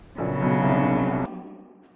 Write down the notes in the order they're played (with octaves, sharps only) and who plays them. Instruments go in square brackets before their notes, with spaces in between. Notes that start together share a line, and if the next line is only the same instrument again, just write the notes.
[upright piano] A#1 A#2 [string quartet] C#3 F#3 B3
[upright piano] B1 B2
C2 C3